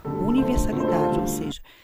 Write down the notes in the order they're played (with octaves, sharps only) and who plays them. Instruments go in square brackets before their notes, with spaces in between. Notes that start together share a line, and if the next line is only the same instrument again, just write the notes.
[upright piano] D2 D3 G3 A4
A4
F2 D3 A3 C5
D2 D3 F3 A3
C5
A4
F4
D2 D3 G3